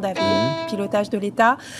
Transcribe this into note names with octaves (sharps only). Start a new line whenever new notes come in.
E4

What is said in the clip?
d'avenir, mmh. pilotage de l'État,